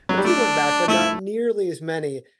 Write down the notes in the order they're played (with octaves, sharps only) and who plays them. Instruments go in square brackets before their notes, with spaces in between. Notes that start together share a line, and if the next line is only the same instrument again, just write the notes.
[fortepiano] F#3
G3
[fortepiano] A3 [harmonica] D4
[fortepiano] A3 [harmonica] E4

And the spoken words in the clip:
A few went back, but not nearly as many